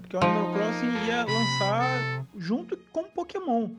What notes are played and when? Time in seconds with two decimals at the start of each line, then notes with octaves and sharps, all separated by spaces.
0.22 F3 D#4
0.54 A#3
0.95 F4 A4
1.28 C3 B5
1.79 A4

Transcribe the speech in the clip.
Porque o Animal Crossing ia lançar junto com o Pokémon.